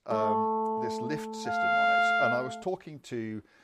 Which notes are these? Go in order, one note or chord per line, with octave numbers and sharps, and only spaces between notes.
A3
F5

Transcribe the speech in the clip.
Um, this lift system on it, and I was talking to